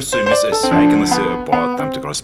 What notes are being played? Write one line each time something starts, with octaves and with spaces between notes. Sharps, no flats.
C5
C5
D5
A4
C4
D2 D3 F3 D4
B3
B3
C4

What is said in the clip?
su jumis sveikinasi po tam tikros